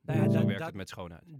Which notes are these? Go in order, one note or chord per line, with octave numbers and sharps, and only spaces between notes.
A2 C#3 G3 A3